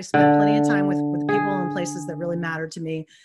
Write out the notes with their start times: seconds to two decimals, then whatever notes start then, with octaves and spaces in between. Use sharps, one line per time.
0.14 D3
1.29 G#4